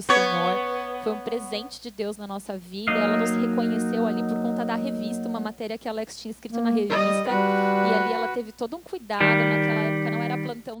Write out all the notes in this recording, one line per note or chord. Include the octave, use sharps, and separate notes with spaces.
B3 C#5
F#3 A#3 D#4 D#5 F5
A#3
G3 D#5
G3 F#4 B4
D#3 G3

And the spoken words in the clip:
Senhor. Foi um presente de Deus na nossa vida. Ela nos reconheceu ali por conta da revista, uma matéria que a Alex tinha escrito na revista. E ali ela teve todo um cuidado. Naquela época não era plantão